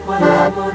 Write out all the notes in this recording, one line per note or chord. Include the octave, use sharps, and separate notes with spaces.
D3 F3 D4